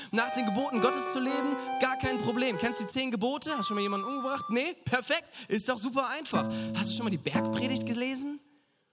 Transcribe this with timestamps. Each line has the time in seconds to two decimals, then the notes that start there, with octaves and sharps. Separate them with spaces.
0.14 D#5 G5
0.75 F#4 D5
1.25 C4 B4
1.66 G5
2.03 G#4
2.51 G#4 B4
3.49 D6
6.35 A2
7.35 A2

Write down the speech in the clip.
Nach den Geboten Gottes zu leben, gar kein Problem. Kennst du die zehn Gebote? Hast du schon mal jemanden umgebracht? Nee? Perfekt. Ist doch super einfach. Hast du schon mal die Bergpredigt gelesen?